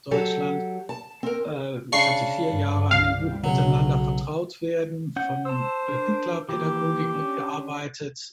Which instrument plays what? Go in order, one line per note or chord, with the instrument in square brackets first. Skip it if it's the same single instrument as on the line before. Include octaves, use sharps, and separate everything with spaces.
[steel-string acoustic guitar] F#3 G4 A4
A5
C4 A#4
[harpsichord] C#3 D4 [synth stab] C#6 C7
[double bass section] G2
[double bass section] C2 G3 [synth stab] F5
[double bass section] B1 C#3 [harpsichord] F#3
[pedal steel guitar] C#4 F#5 G6
[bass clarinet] C5 [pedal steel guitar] A5 E6
[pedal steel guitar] D4 A#4
[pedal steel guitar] E3 A#3 [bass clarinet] G4
[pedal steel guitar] C#4 D4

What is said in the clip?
Deutschland. Äh, ich hatte vier Jahre an dem Buch Miteinander vertraut werden, von der Pikler-Pädagogik mitgearbeitet